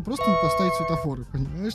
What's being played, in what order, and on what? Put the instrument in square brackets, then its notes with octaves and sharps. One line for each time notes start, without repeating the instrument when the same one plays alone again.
[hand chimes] B4 E5 [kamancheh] C#6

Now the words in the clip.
просто не поставить светофоры, понимаешь?